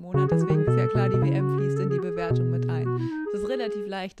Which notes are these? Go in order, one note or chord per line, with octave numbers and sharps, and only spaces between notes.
C#3 F#4
E3 G#4
F#4
D#3 G#4
B2 A4
B2
B2
C#3 E4
F#4
G#4
A4
G#4
F#4
G#4
A4
B2 G#4
F#4
E4
D#4
G#4